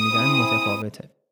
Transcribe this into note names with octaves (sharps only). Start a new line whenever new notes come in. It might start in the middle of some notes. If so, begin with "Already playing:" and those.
Already playing: D#6
C4 E4 G#4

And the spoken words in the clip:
میدن متفاوته.